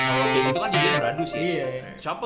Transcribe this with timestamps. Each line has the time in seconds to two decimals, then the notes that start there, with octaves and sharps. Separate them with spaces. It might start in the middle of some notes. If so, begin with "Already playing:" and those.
Already playing: C3
0.16 C5
0.25 A4
0.35 G4
0.45 C5
0.55 F5
0.64 G5
0.74 D3 F5
0.84 A4
0.94 D5
1.04 F5
1.18 F5
1.33 D5
1.63 C5